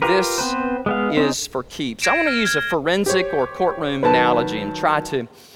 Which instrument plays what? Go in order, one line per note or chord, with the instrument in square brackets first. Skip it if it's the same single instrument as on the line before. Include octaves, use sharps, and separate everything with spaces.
[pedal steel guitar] F4 G4 A#4 B4
B3 C4 B4 C5
G#3 B3 F5
C4 C#4 D#4
[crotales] G#6 A#6 C7 D7 E7
F6
F6 G#6
[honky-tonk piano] G4 C5 C#5
[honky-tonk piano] D#3 F#3 [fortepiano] B4 A5